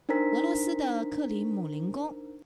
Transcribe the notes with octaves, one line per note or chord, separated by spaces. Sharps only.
D4 D#4 A#4 C5 A#5 B6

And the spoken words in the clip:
俄罗斯的克里姆林宫，